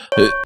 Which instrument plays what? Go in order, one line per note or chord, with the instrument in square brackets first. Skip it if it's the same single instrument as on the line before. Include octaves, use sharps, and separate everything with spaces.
[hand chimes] C#5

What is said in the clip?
euh,